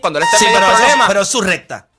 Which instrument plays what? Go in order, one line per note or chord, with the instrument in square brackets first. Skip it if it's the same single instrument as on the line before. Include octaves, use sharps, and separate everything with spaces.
[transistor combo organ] A#5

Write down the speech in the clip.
Cuando él está Sí, en medio pero, eso- problema. pero es su recta.